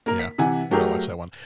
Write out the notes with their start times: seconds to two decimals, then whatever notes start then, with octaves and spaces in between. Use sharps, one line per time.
0.06 A#3 A#4
0.19 B6
0.38 C3 E3 F#5 G#5
0.71 F#3 A3 G4 G#4 A#4